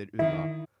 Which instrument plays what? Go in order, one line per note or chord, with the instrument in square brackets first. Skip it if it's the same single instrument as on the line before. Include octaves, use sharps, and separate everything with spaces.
[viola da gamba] D#3 [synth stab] E4